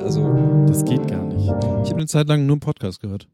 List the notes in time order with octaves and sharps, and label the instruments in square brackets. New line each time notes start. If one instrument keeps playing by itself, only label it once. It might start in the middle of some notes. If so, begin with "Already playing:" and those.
Already playing: [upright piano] A#2 G3 A#3 F#4
[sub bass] D#3
D3
[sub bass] C3 [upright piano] D#3 G3 D4 G4
[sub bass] D3
[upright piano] D3 A3 C4
[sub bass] G2
[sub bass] F#2 [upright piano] C3 G3 A#3 D4
[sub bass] A2
A2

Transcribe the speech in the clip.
Also Das geht gar nicht. Ich habe eine Zeit lang nur einen Podcast gehört.